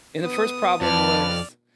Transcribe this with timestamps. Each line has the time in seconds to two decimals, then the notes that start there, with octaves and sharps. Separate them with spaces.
0.24 B3 D#6
0.81 F2 B4 D5 A5 F6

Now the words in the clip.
And the first problem was